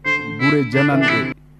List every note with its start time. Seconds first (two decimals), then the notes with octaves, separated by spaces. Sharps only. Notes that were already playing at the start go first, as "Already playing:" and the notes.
0.05 D3 C5
0.40 E4
0.74 D3 D4
0.92 C3 E3
1.02 D4
1.09 C3 E4